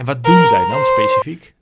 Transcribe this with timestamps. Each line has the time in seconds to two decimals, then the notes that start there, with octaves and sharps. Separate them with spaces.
0.25 A#4
0.71 C5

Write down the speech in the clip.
En wat doen zij dan specifiek?